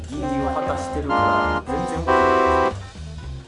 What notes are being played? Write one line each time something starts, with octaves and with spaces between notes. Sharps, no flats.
C4
G#3 A#3 D4 F4 C6 F6
B3 C4
C4 E4 F#4 G4 B4 C5